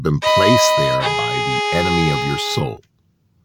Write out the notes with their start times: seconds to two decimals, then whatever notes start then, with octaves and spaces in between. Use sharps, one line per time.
0.22 D#5 B5
1.02 G#4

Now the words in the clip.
been placed there by the enemy of your soul.